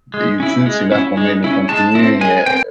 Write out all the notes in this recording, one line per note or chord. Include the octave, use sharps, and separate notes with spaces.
G#3
C#4 E4
G#3
C#4 E4
G#3
C#4 E4
G#3 A5
C4 E4
G#3 G#5
C4 G5